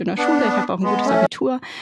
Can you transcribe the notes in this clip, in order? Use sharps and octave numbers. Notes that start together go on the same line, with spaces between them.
B3 D4
G#3 B3
A3 C#4